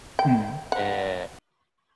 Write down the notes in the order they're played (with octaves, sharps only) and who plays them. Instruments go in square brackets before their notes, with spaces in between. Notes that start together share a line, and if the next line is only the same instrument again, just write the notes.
[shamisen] G5
F#5